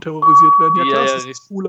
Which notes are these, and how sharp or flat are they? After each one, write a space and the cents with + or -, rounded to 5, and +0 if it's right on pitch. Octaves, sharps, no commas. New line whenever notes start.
C#6 +35